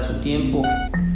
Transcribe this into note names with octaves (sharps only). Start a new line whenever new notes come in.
A#1
A#1
A#1
A#1 F#5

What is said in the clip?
su tiempo,